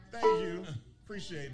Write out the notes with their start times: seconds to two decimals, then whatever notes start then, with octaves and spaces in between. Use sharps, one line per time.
0.22 E4 A4 B5